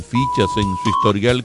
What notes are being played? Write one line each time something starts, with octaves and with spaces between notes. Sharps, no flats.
B5
C6
C#6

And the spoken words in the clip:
fichas en su historial